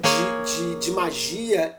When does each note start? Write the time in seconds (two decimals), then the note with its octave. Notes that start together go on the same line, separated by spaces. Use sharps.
0.03 A#3 G#4 C#5 G#5